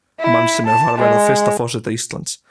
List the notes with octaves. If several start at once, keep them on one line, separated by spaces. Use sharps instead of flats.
E4
A5
G#3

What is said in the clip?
mann sem er að fara að verða fyrsta fósetta Íslands.